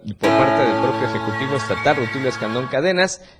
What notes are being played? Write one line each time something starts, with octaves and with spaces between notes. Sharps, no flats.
A2 C#4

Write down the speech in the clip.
por parte del propio Ejecutivo Estatal, Rutilio Escandón Cadenas,